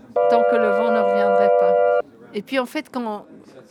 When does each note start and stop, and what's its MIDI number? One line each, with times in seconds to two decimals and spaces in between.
0.16 2.00 71
0.16 2.00 74
0.16 2.00 77